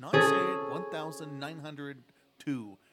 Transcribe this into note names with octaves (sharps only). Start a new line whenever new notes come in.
C#4 G#4 A4